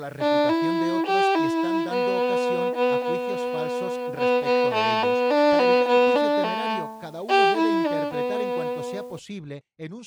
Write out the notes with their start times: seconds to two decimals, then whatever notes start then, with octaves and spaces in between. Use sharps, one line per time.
0.21 D4
0.49 E4
1.06 G4
1.35 E4
1.91 B3
2.75 B3
3.04 B3
4.17 B3
4.46 B3
4.74 A3
5.03 B3
5.31 D4
5.59 B3
5.88 B3
6.15 D4
6.44 A3
7.29 G4
7.57 E4
7.86 D4
8.14 B3